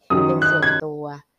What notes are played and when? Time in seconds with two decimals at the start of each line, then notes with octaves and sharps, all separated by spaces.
0.10 F#2 D#3 F#3 D#6
0.42 F#6
0.63 G#6